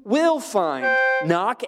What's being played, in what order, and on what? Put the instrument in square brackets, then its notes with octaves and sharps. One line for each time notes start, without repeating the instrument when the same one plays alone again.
[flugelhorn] C5 [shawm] G5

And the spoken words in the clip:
will find. Knock,